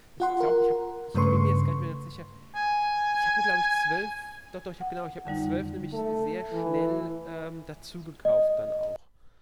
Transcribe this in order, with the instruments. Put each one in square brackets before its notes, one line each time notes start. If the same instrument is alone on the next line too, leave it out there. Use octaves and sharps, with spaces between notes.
[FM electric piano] F4 F#5 C6
A#4
G2 C#3 A3 B4 C6 C#6
[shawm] G#5
[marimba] F#5
F2 D3 G3 D#4
[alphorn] A3
E3
[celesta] D#5